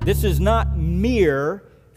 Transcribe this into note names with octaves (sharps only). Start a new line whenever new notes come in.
C#2 G#2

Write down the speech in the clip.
This is not mere